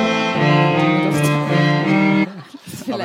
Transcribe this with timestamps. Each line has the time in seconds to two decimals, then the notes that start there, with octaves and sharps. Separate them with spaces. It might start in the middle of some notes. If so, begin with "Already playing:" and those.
Already playing: A3 C4
0.38 D3 F3
0.74 D#3
1.11 D3
1.47 D3 F3
1.83 D#3 G3